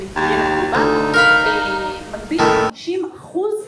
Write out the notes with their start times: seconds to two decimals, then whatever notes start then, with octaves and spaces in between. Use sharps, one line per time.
0.16 D#2
0.75 D2 D#4
1.14 A#4 F5 B5
2.39 A2 D#3 A3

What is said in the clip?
מכירים את רובם, אה, מגביל ל-50%